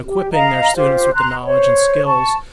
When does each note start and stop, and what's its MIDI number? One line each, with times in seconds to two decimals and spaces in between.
0.06 0.30 67
0.32 0.75 75
0.32 0.75 77
0.32 0.75 82
0.75 1.13 65
0.75 1.13 67
0.75 1.13 72
1.14 1.32 82
1.14 1.32 84
1.14 1.32 90
1.44 2.01 72
1.44 2.01 73
2.05 2.35 81
2.05 2.35 85